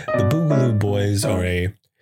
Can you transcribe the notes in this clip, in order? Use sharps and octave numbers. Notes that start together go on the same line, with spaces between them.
D#5
B2 D5
G#3 C#4 E4
B2
G#3 C#4 E4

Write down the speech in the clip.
the Boogaloo Boys are a